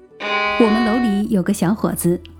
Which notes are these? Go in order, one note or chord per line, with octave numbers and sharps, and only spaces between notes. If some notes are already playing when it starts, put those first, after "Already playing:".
G#3 G4
F#4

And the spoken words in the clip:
我们楼里有个小伙子，